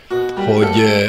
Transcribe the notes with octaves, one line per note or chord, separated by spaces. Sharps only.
B2 F#4
G3 G4
G3
A3 A4